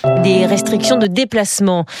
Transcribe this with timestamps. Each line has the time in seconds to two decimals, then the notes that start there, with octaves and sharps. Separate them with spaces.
0.04 C3 E5
0.34 A3
0.64 A3
0.84 E5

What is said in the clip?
des restrictions de déplacement.